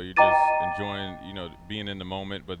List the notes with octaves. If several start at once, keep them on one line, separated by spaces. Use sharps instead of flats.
D#5 G5 A#5 D6 A6 D#7